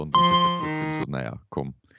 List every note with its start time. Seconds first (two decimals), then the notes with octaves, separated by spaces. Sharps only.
0.15 F3 C6
0.63 D#3